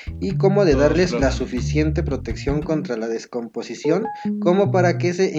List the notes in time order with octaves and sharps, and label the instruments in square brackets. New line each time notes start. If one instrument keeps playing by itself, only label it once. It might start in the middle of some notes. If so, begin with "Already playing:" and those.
[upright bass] E2
D3
A#1
E3
B1
G3
D2
F1
A#2
E3
F#3
[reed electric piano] A4
G#5
G#3
B2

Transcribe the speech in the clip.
y como de Todos darles la suficiente protección contra la descomposición como para que se